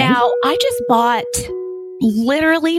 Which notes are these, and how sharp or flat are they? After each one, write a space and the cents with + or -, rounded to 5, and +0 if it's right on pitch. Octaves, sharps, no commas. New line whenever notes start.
B4 -30
F#4 -5